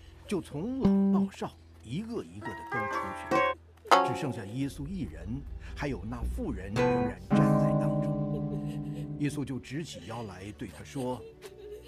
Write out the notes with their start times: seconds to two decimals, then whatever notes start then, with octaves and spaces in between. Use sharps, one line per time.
0.85 G3
2.41 E4 A#5
2.72 G4 C5
2.91 D4 E4 C#5
3.31 F#4 C5 C#5
3.91 F3 F#3 C#4
6.22 B1
6.76 A2 C3 F3 B3 B4
7.30 D3 D#3 G#3 C4 D4 D#4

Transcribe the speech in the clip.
就从老到少，一个一个的都出去了，只剩下耶稣一人，还有那妇人仍然站在当中。耶稣就直起腰来对他说